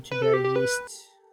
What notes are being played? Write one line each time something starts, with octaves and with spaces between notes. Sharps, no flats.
B4
A4
G4
G4
B4